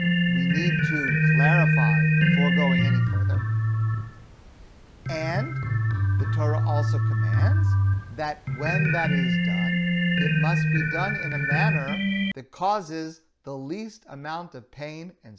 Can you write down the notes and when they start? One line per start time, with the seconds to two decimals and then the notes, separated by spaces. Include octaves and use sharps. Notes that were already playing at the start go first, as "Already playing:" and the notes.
Already playing: F3
0.50 D#3
0.58 F3
0.67 D#3
0.79 D3
1.08 D#3
2.21 F3
2.78 A#2
3.07 G2
3.34 A2
5.06 C3
5.35 C3
5.63 A2
5.91 G2
6.20 A2
7.34 G2
8.47 C3
8.66 D#3
8.85 D3
9.04 F3
10.18 D#3
10.75 D3
11.03 D3
11.32 D3
11.51 D#3
11.88 G3